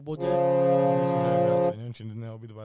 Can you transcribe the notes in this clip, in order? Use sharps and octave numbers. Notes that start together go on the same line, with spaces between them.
C#3 F3